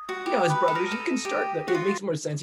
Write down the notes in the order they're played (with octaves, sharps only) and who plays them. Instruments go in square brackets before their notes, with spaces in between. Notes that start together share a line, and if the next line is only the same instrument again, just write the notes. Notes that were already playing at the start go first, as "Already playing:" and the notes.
Already playing: [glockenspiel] D#6
[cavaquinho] F#4
G4
B4
A4
[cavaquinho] A#4 [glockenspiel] F6 A#6 D#7
[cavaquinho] A4
G4
F#4
F4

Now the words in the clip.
you know, as brothers, you can start. The, it makes more sense.